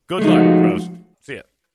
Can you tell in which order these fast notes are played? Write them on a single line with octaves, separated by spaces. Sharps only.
A3 G#3 D#4 F3 F#4